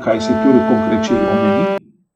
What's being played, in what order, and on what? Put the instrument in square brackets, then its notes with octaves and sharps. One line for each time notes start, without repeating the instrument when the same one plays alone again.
[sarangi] A3
G3